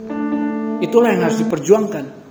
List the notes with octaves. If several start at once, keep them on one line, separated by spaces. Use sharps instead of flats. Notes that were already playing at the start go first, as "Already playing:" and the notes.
Already playing: A3
D4
D4
A#3
A3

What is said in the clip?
Itulah yang harus diperjuangkan.